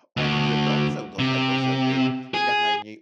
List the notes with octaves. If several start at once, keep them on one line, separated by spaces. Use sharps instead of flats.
D2
C3
G#4